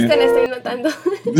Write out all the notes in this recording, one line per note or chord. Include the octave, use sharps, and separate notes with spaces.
G2 F3 C4 F4 A#4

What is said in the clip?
insisten, estoy notando.